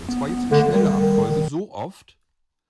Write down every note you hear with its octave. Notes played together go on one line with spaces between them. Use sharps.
B3
B3
D3 A3
D#3 G3
D#3
D#3